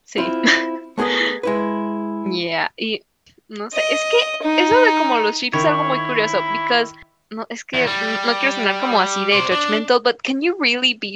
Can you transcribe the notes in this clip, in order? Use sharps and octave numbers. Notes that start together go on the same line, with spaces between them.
C4 E4 F4
A3 B3 G#4 A#4 D#5
G#3 E4 B4
D#5
D#4
D#3 E4 C#5
E2
G3
C5 D5
D4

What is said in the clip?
Sí. Yeah, y no sé, es que eso de como los chips es algo muy curioso, because no, es que no quiero sonar como así de judgmental, but can you really be